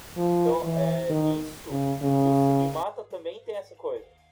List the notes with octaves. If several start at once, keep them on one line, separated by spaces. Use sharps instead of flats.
F3
E3
D#3
C#3
C#3